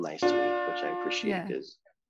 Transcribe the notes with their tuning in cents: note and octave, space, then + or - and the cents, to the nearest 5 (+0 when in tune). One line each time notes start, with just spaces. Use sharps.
D4 +0 F4 +30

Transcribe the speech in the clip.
nice to me which i appreciate Yeah. because